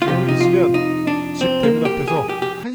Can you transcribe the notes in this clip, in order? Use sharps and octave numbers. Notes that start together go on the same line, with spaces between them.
F4
F2 C3 F3 G4
D#4
F4
D#4
D4
C4
A#3
G4
G#4
G4
G4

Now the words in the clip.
조용히 있으면 집 대문 앞에서 한